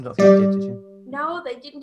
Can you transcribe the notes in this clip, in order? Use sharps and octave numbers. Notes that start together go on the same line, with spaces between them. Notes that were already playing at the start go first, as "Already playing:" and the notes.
G3 D5